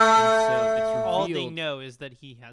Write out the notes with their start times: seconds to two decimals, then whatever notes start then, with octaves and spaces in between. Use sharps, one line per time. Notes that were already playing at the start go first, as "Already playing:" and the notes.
Already playing: A3